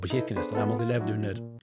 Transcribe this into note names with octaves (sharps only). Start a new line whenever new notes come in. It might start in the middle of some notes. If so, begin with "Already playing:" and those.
D#4 E4 A4 B4 D#5
B3 D4 G#4 A4 B4 C5
G#3 B3 F4 A4
F4
F3 F#3 D4 E4 F#4
A#2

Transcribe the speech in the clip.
på Kirkenes de hadde levd under